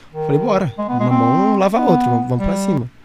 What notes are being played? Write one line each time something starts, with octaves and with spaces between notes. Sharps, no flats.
D#3
G#3
B3
G#3
C4
B3
G3